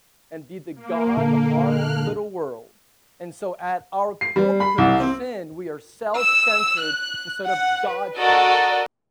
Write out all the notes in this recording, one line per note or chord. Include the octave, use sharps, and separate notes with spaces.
A#3
A#2 D3 A4
F6 F#6
C7
G3
B5
C2
C4
E6
F#6
F#5
B4
F#4 A4 A#4 D5 D#5